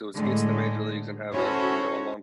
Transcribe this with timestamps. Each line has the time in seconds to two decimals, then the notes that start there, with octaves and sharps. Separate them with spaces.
0.15 A2 D3 G#3
1.31 C#4 E4 F#4 A4 C5 C#5